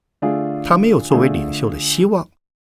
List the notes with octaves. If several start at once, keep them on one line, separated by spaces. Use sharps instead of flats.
D3 A3 D4 F4 G#4
D3 A3 D4 F4 G#4